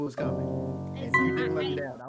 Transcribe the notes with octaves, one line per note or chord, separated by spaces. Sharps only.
F#1 C3 D5
F2 F#4 C6 B6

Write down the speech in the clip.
it was coming, been. and you didn't let me down. I